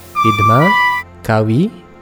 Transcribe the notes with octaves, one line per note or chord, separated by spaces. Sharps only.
D6
B5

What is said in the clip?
Idma, Kawi,